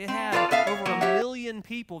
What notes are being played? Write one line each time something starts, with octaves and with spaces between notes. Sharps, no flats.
C4
F4 A4 B4 C5 D5 F5
B3 A4 E5 F5
C#5
F#3 A#3
G4 C#5 E5 F#5